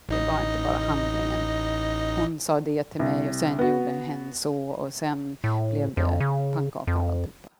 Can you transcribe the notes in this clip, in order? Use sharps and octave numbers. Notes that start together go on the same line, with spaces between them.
A1 D#4 D#5
C2
B3 F#4
A2
F2
C#3
F2